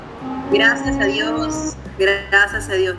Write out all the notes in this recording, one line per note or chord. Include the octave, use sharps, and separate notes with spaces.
C4
C#4
C#4
D#4